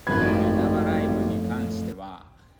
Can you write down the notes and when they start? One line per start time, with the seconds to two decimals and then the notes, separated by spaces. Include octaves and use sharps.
0.07 G#1 F#2 B2 F3 B4 G#6
0.21 F2 A2 G3